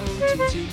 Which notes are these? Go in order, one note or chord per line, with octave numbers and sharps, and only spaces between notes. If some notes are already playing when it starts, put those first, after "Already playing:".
C#5
C5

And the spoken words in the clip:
紧紧